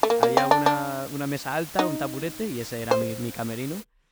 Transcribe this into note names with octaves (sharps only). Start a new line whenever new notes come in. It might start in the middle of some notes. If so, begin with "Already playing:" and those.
A3
A#3
A#3
C4
D4
D4
D#4
C5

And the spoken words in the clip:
Había una, una mesa alta, un taburete, y ese era mi, mi camerino.